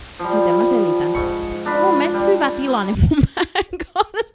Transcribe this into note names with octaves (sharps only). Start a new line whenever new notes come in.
F3 G3
G#2 C#6
D4 F4 B5
G3